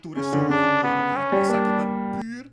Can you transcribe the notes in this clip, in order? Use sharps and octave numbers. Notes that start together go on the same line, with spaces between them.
C#3 C#4
D3
C#3 D4
B3
C#4
G3
A#3 D4